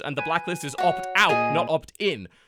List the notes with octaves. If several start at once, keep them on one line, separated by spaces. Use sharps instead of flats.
B4 G#5
F#4 C#5
A#2 G#4 D#5 G#5